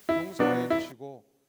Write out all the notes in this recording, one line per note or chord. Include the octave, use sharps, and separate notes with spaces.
E4
B2 F#3 B3 D4
E4